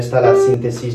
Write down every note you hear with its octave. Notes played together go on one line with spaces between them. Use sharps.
G4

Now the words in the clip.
está la síntesis